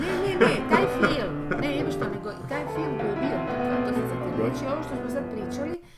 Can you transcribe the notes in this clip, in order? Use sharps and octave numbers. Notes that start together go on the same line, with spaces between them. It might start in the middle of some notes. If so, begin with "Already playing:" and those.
Already playing: E2
B1 D4
B1
A2 C4
B3
B1 B3
C4
D3 D4
D3
E2 F4
G4
E2 G4
F3
C3
D2 B4
A4
D2
G4
B1 F4
E4
B1
C4
A2 B3
B3
B1 C4
C4
B2 A3
C4
B2 D4
C4
C2 C4
C2
G1 B3
F2
G1 B3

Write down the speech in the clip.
Ne, ne, ne, taj film, ne, jebe što, nego taj film koji je bio na otvaranju, to sam sad htjela reći, ovo što smo sad pričali,